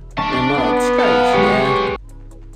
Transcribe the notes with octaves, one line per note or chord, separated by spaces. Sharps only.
C#4 D4 A5
B3
A4 F5
G#3 G4 B4 C#5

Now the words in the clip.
まあ近いしね。